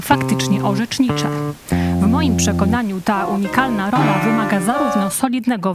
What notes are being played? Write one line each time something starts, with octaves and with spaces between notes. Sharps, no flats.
C3
D3
F2
F3 F4 F#4
D2 D#4 C5
D3 G3 D4 F4
C#4 C#5 D5 F#5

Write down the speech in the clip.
faktycznie orzecznicze. W moim przekonaniu ta unikalna rola wymaga zarówno solidnego